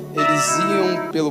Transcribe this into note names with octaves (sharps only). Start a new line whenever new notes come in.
D5 E5 A#5 E6
D#4 E4